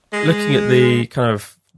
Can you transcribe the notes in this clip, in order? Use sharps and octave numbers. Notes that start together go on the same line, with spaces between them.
G#3